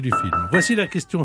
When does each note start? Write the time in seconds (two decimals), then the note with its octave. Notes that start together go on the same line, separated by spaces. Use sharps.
0.12 E6
0.33 E6
0.54 A#6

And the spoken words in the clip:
du film. Voici la question